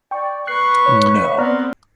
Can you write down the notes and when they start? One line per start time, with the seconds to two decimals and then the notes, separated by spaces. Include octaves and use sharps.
0.11 D5 G5 C#6
0.47 B4 C#6 F#6 C7
0.86 C#5
1.38 B3 C4 D5 A#5 F6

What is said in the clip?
No.